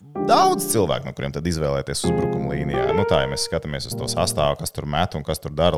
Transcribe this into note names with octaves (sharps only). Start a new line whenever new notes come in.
D3 F3 G#3 G4
C3 F3 G#3 G#4
G4
G#4
A4
A#4
A#2 G3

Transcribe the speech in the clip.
daudz cilvēku, no kuriem tad izvēlēties uzbrukuma līnijā. Nu, tā, ja mēs skatāmies uz to sastāvu, kas tur met un kas tur dara,